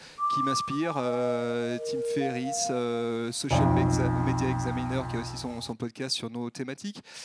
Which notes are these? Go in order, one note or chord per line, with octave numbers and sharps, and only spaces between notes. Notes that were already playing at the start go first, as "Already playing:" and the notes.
D6
G#5
D#5
A#4
F5
B1 F2